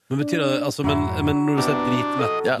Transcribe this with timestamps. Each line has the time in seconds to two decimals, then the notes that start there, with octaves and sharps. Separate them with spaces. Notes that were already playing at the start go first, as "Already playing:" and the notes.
0.22 D4
0.84 F2 G#2 F#3 E4
1.57 C3 F#3 B3 D4 A#5
2.19 A4 D#5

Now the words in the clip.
Men, betyr det, altså, men, men når du sier dritmett, Ja.